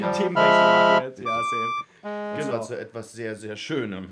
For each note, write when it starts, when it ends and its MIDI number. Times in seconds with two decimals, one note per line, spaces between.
0.01 0.27 53
0.01 0.27 55
0.36 0.98 53
0.36 0.98 56
0.36 0.98 76
0.36 0.98 83
0.36 0.98 89
1.26 1.80 86
2.04 2.51 56